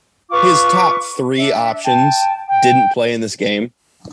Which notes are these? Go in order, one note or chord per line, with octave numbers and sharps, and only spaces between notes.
F4 B4 C#6 D6
D4 E5
G5 A5
G5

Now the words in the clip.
his top three options didn't play in this game,